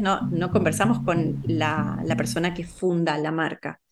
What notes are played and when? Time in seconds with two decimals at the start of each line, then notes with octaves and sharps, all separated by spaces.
0.21 C#3 G3 B3
0.52 G#2 D#3 G#3 B3
0.84 C#3 G3 A#3
1.15 C#3 G#3 C#4
1.46 A#2 A#3 C#4
1.77 B2 G3 A#3 C#4
2.08 B2 G3 A#3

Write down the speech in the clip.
no, no conversamos con la, la persona que funda la marca.